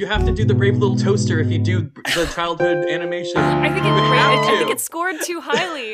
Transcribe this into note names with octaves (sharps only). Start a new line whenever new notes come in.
G1 E2 F#4
G#2 B2
F4 C5 G5
D2 F3 D4
D3 A3 D#4 C6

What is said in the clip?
You have to do the brave little toaster if you do the childhood animation. I think it. You ra- have I, I think it scored too highly.